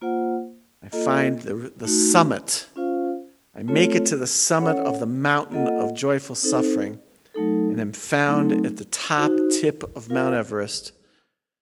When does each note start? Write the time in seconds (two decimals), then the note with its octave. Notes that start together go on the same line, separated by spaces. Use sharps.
0.01 A#3 F4 C5 F#5
0.92 A#3 F4 A4 D#5
1.84 A3 D#4 F#4
2.76 C#4 F4 C5 F5
3.68 A3 C4 F4 A4 C#5
4.59 C#4 A4 C#5 F#5
5.51 A#3 F4 A4 D#5 F#5
6.43 C4 D#4 A4 C5
7.34 F#3 A3 D#4 A4
8.26 F#3 A3 C4 D#4 A4
9.18 D#4 F#4 C5
10.10 F4 A#4 F5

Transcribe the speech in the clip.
I find the, the summit I make it to the summit of the mountain of joyful suffering and am found at the top tip of Mount Everest